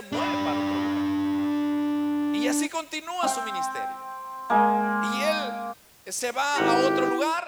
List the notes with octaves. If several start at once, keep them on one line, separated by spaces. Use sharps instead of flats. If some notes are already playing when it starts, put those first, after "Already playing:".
D4 B4
C4 G5
G#3 A#3
G#1 E4 G4 F#5 A#5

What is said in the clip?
mueve para otro lugar. Y así continúa su ministerio. Y él se va a otro lugar,